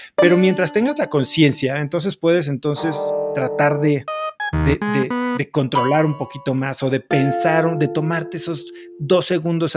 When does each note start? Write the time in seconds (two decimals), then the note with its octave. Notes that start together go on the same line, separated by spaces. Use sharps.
0.18 D4 D5
2.75 D3 D#3 G3
4.08 D#5
4.40 G#5
4.53 D#2
4.82 G#3
5.10 B3
5.75 C#5 B5
7.11 F4 A4 F5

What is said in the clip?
Pero mientras tengas la conciencia, entonces puedes entonces tratar de, de, de, de, controlar un poquito más o de pensar, de tomarte esos dos segundos